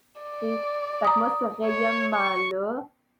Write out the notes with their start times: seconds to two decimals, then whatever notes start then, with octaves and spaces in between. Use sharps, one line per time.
0.21 D5
1.05 A#5 D#6
1.65 C#5
2.15 C#6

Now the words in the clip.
sais, fait que moi, ce rayonnement-là,